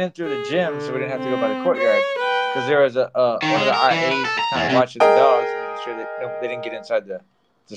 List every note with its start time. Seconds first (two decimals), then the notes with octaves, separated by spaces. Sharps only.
0.24 G#4
0.64 D3
1.16 C4
1.77 C#5
2.18 B4 G5
3.43 D#3
3.56 G#3
3.74 A#4
3.91 E3
4.11 B4
4.25 A4
4.39 A#5
4.54 E2
4.69 C3
5.00 G#4 A#4 D#5 G5